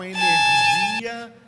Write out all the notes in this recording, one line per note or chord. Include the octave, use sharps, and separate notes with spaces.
G#5 A5